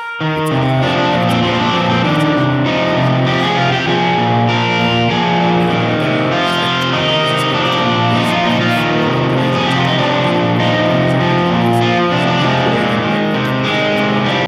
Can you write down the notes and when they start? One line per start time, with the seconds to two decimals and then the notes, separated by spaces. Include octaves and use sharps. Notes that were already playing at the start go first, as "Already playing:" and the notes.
Already playing: A#4
0.21 D#3
0.51 C3
0.82 F3 D4
0.98 D4
1.13 A#2
1.28 C4
1.43 F3 C4
1.59 D4
1.74 A#2 C4
1.90 C4
2.05 D#3 D4
2.35 C3
2.66 F3 D#4
2.96 C3
3.26 F3 G4
3.42 G#4
3.57 C3 F4
3.72 G4
3.87 F3 G#4
4.18 A#2
4.49 F3 A#4
4.79 A#2
5.10 F3 G#4
5.40 A#2
5.70 D#3
6.02 C3
6.32 F3 F4
6.62 C3
6.93 D#3 D#4
7.23 C3
7.54 F3 D4
7.84 A#2
8.15 F3 D#4
8.31 F4
8.45 A#2 D#4
8.61 F4
8.77 D#3
9.07 C3
9.37 F3
9.55 G#4
9.66 C3 G4
9.76 F4
9.87 D#4
9.98 F3 D4
10.28 A#2
10.59 F3 D#4
10.90 C3
11.20 F3
11.50 A#2
11.81 F3 F4
12.11 C3 D4
12.27 D4
12.42 F3 G#3
12.73 A#2
13.03 D#3
13.34 C3
13.64 D#3 G#3
13.95 C3
14.25 F3 G3